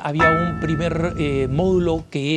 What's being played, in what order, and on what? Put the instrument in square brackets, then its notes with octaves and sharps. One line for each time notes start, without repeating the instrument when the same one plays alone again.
[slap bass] A1 D2 G2 [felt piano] E6 A6 C#7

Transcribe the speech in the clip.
había un primer módulo que